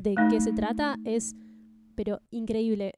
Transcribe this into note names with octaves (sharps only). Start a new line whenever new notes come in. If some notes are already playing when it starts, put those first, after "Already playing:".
A3 D#4